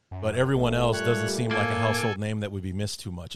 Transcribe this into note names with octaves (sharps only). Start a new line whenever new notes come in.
F#2
A1 A#2 A3
G3 C#5 F#6
A2 A#3 A4 G#5